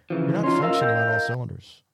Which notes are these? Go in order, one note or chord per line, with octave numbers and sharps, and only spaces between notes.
C#3 E3 F3
C#4 D#4 F4 C6
A#4 D#5 F5 E6
G5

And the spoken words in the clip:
you're not functioning on all cylinders.